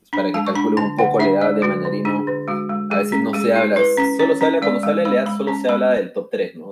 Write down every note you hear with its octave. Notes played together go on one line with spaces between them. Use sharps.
D4 B5
G#3 A5
C#6
D4 B5
D3 A5
D3 F#5
D4 E5
G#3 D5
D3 F#4
D3
D4 G#4
D3
G#3 F#4
G#3
G#3 G#4
C#4
G#3 G#4
E4
E4 B4
C#4
C#4 C#5
C#4
G#3 D5
G#3
G#3 B5
G#3 B5
C#4 A5
G#3 B5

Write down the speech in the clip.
Para que calculen un poco la edad de Manarino, a veces no se habla, solo se habla, cuando habla de edad, solo se habla del top 3, ¿no?